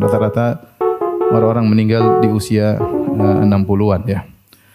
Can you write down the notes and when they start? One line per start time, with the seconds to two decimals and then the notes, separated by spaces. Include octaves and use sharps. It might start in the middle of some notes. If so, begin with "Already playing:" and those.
0.01 G#4 B4
0.81 F#4 A4
1.01 F4 G#4
1.21 F#4 A4
2.00 F#4 A4
2.80 F4 G#4
2.93 D4 F#4
3.07 C#4 F4
3.20 D4 F#4